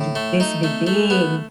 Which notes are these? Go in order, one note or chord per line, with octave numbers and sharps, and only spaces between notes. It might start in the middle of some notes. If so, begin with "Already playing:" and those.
Already playing: A2
A3
D#4
A3
A3
B3